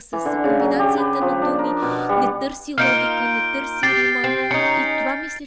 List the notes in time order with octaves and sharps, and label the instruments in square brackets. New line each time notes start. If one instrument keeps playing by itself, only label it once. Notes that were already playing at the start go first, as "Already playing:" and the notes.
[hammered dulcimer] E3
D3
C#3
F#3
G4
B4
F3
D4
A#4
B2
G3
[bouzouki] A#3 D#4 F4 [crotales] F6 G6 D7
[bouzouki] G4 [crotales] A6 C7
[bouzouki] C4
C#4 D#4